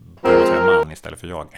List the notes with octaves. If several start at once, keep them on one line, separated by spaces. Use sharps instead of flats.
F3 G#3 C4 A#4